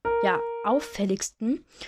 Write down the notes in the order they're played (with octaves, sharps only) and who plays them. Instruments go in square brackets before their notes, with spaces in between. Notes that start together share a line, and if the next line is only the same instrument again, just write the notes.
[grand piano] A#4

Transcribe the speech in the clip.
ja auffälligsten